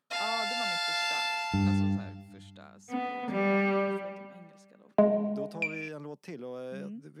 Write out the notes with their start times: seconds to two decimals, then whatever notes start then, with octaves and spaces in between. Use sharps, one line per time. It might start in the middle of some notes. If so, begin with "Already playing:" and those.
0.11 F5 A5
1.53 G2
2.90 B3
3.31 G3
4.98 G#3
5.62 D7